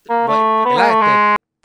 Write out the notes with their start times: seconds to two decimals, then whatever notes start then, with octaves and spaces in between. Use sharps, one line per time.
0.10 A#3
0.28 A3
0.65 B3
0.77 A#3
0.90 A3
1.01 G#3